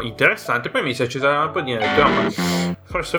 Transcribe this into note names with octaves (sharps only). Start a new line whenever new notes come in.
G#2 D5 F#5
A#2 D#3 G3 G#3 E4
F2